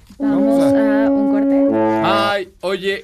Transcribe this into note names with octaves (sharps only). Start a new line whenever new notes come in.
C#4
A2